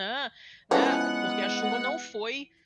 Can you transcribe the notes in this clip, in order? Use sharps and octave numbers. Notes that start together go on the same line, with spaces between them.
E3 F3 G#3 B3 C#4 F#5